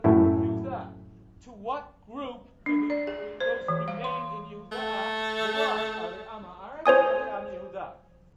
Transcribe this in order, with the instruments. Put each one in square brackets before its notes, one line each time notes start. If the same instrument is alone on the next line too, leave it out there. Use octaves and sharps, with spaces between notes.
[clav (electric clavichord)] F#2 A2 E4
[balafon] D4
D5
G#4
C5
E3
F5
C6
[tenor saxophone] A3
[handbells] C5 C#5 G#5 D#6